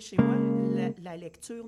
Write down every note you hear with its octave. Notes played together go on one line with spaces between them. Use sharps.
C#3 G#3 A#3